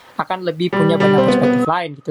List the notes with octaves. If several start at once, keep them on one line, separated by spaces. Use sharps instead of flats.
G3
G3
C4
B3
B3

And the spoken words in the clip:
akan lebih punya banyak perspektif lain gitu.